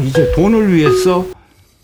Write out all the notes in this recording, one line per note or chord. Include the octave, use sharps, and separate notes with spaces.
B4
F#4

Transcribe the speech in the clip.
이제 돈을 위해서